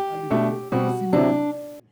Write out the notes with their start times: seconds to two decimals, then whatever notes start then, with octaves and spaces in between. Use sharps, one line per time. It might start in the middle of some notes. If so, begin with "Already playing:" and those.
Already playing: G4
0.30 B2 A3 D4 A4
0.72 B2 G3 C4 F#4 G4
1.13 C3 F#3 C4 D4 E4